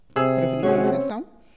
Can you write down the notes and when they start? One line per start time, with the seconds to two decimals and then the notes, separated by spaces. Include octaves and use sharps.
0.16 C3 G#4 E6
0.63 C3 G#3 C4 C#4 F#4 C#5